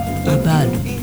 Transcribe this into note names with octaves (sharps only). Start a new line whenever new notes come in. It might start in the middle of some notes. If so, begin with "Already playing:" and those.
Already playing: F5
D2
C3 F3 A3 C4
G1
F3 C4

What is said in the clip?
バルっ